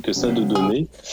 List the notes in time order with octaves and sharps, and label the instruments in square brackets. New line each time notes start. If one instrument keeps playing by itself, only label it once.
[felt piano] C#3 F#3 B3
[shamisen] G#4